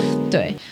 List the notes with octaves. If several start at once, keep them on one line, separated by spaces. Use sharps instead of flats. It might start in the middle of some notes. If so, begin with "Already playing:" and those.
Already playing: D3 F#3 G#3 A#3 B3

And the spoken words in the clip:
对。